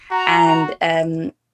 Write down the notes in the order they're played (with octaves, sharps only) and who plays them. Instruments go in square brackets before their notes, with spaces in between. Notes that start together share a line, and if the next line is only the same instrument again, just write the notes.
[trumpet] F#4 [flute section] A#5
[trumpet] F#4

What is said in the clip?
and um,